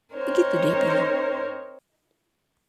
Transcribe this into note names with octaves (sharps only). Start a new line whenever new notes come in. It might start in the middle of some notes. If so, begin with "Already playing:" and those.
C4 D#4 A#4 C5 C#5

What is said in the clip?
Begitu dia bilang.